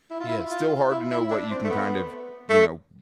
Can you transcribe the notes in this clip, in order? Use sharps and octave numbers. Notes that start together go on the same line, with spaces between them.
E4
F4
E4
F4
E4
E4
D4
C4
A3
B3
A3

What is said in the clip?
is. still hard to know what you can kind of you know